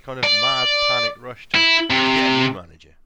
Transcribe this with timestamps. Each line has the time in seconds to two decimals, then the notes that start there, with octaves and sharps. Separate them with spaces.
0.23 D5
1.55 E4
1.90 C3